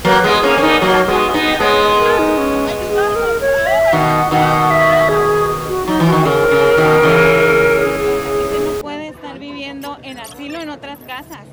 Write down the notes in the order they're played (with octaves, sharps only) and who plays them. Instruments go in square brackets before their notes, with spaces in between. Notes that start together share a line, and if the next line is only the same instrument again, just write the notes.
[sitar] F#3 A#3 [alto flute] B4
[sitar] G#3 B3
[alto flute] G#4
[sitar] A#3 C#4
[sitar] C#4 [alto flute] A#4
[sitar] B3 D#4
[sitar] F#3 A#3 [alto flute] F#4
[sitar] G#3 B3 [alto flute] F#4
[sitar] B3 D#4 [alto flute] D#5
[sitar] G#3 B3 [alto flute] C#5
[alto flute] A#4
D#4
C#4
G#4
A#4
C#5
E5
[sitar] B2 D#3 [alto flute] F#5
[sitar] B2 D#3 [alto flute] F#5
[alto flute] E5
G#4
F#4
[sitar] F#3 [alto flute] D#4
[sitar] E3
[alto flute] F#4
[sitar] D#3
[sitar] C#3 [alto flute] A#4
[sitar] C#3
B2 D#3
C#3 E3
[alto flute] G#4